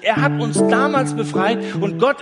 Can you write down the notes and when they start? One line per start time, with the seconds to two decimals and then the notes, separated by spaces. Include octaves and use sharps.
0.16 D3
0.55 G3 E4 A4
0.96 D3
1.34 G3 E4 A4
1.74 E3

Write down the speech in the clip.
Er hat uns damals befreit und Gott